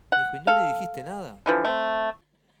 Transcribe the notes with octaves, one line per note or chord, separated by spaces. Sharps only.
F#5
A4 F5
D3 E3 F3
A3 C4